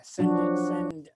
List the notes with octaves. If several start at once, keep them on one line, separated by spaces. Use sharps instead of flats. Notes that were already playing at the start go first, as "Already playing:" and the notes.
F3 F#3 D4 F#4